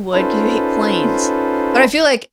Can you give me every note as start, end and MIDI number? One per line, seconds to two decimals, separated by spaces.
0.13 1.83 61
0.13 1.83 63
0.13 1.83 65
0.13 1.83 69
0.13 1.83 71
0.13 1.83 72